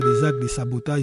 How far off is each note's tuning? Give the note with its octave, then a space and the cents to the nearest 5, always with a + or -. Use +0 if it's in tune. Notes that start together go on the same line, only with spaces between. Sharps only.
G#4 +0 E6 +0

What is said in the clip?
des actes de sabotage